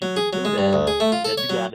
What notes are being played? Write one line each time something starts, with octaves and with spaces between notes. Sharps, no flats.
F#3
G#4
F#3
G#3
G2
D2
G#4
A3
F4
A4
C#5
F#3